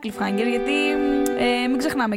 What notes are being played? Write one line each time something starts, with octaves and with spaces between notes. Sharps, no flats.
B3 G4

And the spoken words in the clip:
cliffhanger, γιατί μ, ε, μην ξεχνάμε